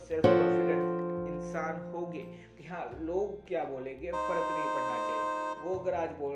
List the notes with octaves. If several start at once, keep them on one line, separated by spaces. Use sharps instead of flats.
F3 C4 D4 F#4 A4 C#5
D#4 C5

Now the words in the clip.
सेल्फ कॉन्फिडेंट इंसान होगे कि हाँ लोग क्या बोलेंगे, फ़र्क नहीं पड़ना चाहिए। वो अगर आज बोल